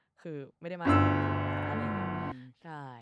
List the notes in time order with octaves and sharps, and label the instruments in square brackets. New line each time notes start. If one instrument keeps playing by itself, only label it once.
[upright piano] G1 D2 E6